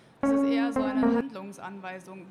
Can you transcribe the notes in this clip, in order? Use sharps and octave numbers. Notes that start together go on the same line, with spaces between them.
C#4
C4
A#3